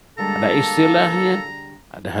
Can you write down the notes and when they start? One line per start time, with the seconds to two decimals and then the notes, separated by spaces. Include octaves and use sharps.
0.18 D3 G3 G#3 A#3 A4 A5 A#5